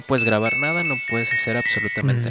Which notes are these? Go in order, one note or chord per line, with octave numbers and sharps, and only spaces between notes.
E7
C#7
C#7
E7
A#6
A#6
B6